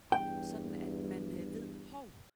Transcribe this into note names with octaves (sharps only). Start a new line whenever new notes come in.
E2 G2 G5